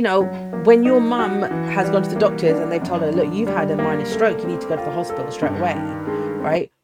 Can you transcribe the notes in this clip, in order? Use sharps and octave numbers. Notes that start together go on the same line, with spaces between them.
F#3
A#3
D#4
F#4
E3
G3
A#3
D4
F#2
D3
G3
A#3
A3
C4
F4
A4
G2
D#3
G#3
C4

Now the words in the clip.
know, when your mum has gone to the doctors and they've told her, look, you've had a minor stroke, you need to go to the hospital straight away, right?